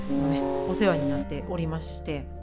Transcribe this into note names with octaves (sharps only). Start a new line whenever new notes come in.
C#3 C#4
C#4
F#4
G#4
C#4
D5
C#4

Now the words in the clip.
もねお世話になっておりまして